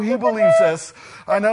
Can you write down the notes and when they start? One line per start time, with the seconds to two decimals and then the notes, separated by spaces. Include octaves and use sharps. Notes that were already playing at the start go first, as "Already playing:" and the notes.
0.09 C5
0.24 D#5
0.39 E5
1.29 D#5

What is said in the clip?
he believes this. And I